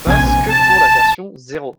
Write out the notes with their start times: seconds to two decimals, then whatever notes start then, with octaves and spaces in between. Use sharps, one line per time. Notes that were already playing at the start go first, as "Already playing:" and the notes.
0.07 A#1 C3 G#5
0.49 A5